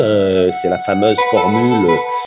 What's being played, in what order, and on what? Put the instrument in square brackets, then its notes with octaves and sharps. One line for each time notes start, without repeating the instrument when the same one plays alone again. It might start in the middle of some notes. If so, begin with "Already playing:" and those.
Already playing: [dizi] E5
F#5
[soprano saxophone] B4
A4
B4
A4
B4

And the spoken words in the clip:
Euh, c'est la fameuse formule